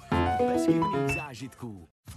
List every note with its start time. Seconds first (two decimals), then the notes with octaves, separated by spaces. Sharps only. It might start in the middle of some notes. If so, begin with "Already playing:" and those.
0.12 F2
0.26 F#5
0.39 B3
0.54 E4
0.68 E3
0.82 B5
0.93 C#3
1.09 E7